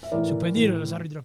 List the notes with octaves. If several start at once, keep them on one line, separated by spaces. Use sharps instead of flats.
E5
A2 E3 A#4 D5
A2 E3